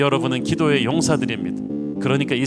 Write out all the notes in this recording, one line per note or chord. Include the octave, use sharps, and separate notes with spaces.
E3
D2
C2
F1
G#1
D2
G2
B1